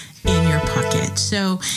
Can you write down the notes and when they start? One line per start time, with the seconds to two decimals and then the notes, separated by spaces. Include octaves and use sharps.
0.25 F2 F3 A4 B4 E5
0.63 G2 D3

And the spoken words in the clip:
in your pocket. So